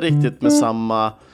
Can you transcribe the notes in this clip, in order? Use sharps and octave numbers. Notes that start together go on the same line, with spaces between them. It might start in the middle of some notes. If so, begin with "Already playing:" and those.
D3
D4